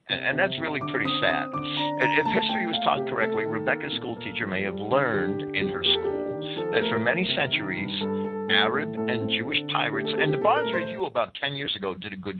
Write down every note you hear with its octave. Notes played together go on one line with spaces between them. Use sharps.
C3
C3
C3
D3 D6
C4 D#6
C4 D#6
D3 D6
D4 A#5
D3 A#5
A3 A5
A3 G5
A3 F5
C3 G4
A3 A4
D#3
A#3
A#2
A#3
F3
G3
D3
D3 G4
D3
F2 G4
A#3 G4
A4
D4 G4
D#3
F3 A4
A3 A#4
A3
C3
D#3
G2
G2 A4
G2 A4
A2 A4
A2
A2 A4
C4
D3
D3
A3 G4
A4
C4 G4
G4
A#2 A4
A#4
A3
C5